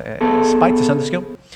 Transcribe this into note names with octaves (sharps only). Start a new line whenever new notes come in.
B3 G#4 A4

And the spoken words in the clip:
uh, back to Sunday school.